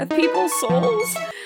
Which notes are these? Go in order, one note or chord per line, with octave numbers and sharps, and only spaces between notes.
D#4
B4
A5
C#6
F3
C#6
C#7
E5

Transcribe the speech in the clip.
of people's souls